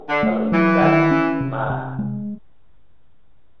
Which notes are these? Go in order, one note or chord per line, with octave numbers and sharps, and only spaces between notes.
D3
A3
E3 F#3
D#3
C#4
C3
C3
G#3